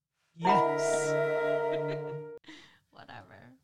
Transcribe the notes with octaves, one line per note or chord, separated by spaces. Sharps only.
D3 E4 A#4 D#5 E5 F#5 B5